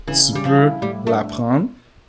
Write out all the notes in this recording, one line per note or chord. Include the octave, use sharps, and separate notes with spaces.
C#3 E3
C#3 G3
F3
E4
A2 G3
A3 D4